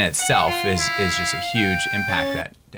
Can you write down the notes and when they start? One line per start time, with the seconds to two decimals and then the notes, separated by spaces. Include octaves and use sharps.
0.18 F#5
0.47 F4 C6
0.79 E4 F5
1.56 G5
2.08 C#4 A6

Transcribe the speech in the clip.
itself is is just a huge impact. That